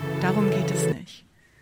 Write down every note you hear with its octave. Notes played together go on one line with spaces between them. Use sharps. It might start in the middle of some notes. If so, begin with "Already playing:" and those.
Already playing: F#2 C#3 E3 A4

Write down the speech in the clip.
darum geht es nicht.